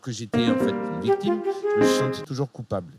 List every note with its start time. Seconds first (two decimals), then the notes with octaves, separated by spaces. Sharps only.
0.34 A#3
0.47 C4
0.60 G3 A#3
1.07 G4
1.26 F4
1.44 G4
1.62 G#4
1.81 G#3 C4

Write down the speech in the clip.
que j'étais en fait une victime, je me suis senti toujours coupable.